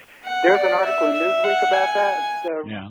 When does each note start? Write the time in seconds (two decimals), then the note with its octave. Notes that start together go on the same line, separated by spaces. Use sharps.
0.25 F#5
0.55 D5
0.84 E5
1.14 E5
1.44 F#5
1.73 G#5